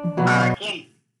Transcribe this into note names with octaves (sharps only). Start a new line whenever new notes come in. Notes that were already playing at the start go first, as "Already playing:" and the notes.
Already playing: D4
B2 F#3 B3 F#4